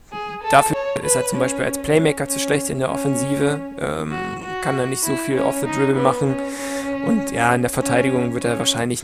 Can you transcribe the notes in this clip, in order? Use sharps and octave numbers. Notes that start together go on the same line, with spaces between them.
G#4
A4
C#5
B4
C#4
C#4
C#4
C#4
F#4
F#4
E4
C#4
D#4
B3
C#4
C#4
C#4
C#4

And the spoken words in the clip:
dafür ist er zum Beispiel als Playmaker zu schlecht in der Offensive, ähm, kann er nicht so viel off the dribble machen. Und ja, in der Verteidigung wird er wahrscheinlich